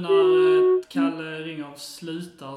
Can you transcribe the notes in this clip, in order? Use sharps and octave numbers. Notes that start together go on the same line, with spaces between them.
G4
F#4
C#4